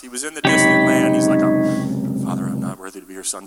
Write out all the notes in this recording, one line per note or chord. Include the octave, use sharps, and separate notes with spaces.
C#2 F#2 C3 D#4 G4 C#5 B5